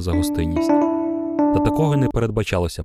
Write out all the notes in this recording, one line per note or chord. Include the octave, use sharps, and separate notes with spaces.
D4
E4
D4
E4
D4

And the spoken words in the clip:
за гостинність. Та такого не передбачалося